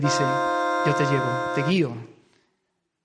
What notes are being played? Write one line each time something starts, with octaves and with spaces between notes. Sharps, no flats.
D#4 F4 C5 F5